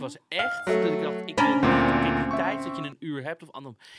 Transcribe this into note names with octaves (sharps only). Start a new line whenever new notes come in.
F5
F#3 A3
C#4 D4 A#5 B5
D2 A#2 C4
E5 C#6